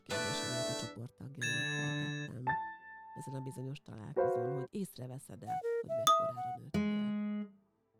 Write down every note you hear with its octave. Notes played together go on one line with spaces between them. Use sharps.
E2 A3 D4 B4 D5 E5 A5
D3 G#6 A6 E7
A5 A6
F#4 B4 C5 F5
F#5
A#4
E5
E5 D#6
F#5
G#3